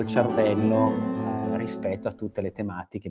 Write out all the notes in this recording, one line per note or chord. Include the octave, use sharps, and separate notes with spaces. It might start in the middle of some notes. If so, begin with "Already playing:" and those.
A2
F#4
F#3 A3 G4
E4
A2 B3
C4
F#3 A3 B3
C4
A2
F#3 A3